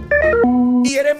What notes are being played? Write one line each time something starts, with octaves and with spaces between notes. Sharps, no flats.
D5
D#5
A#4
B3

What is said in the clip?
Y eres